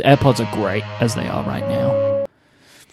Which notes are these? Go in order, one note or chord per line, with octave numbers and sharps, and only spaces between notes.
G#2
C#4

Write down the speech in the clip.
AirPods are great as they are right now.